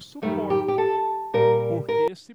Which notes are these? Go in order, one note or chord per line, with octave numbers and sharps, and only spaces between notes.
F#2 D#3 G3 A3
G4
G4
A4
A#2 G3 A#4
A#4